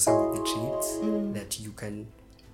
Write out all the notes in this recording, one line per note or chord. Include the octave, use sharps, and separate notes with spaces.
E4 F#4 G#4 C#5 D#5 C6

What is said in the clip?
some of the traits that you can